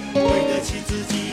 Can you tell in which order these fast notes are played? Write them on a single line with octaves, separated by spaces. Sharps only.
C#4 G4 A#4 D4